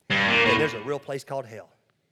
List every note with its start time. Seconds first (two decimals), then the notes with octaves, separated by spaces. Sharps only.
0.10 G2
0.28 A#2
0.45 A2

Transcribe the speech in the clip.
and there's a real place called hell.